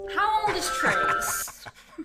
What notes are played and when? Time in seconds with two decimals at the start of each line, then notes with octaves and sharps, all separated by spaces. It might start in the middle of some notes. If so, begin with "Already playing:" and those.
Already playing: G4 D5 G5
0.37 C5 F5
0.66 E6 G6
0.80 F6 A6
0.95 G4 D5 F5 E6 G6
1.09 F6 A6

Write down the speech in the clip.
how old is Treize?